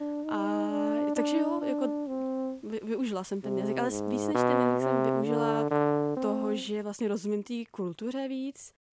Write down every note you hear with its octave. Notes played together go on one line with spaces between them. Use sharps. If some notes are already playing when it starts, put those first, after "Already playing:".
Already playing: D4
D#4
D4
D4
D4
C4
C3
G#2
B2
C3
D3
D3
C4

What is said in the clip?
A takže jo, jako vy, využila jsem ten jazyk, ale víc než ten jazyk jsem využila toho, že vlastně rozumím té kultuře víc.